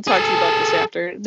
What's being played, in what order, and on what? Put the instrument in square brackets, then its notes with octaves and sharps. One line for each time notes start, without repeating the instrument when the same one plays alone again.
[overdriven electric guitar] G#4 A4